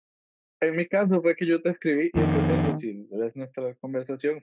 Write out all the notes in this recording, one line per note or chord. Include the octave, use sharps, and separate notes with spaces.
F2 D#3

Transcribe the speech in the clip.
en mi caso fue que yo te escribí, y eso, eso sí, ves nuestra conversación,